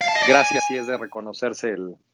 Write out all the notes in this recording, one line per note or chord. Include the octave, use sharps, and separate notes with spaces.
F5
A5
D#5
D5
G#5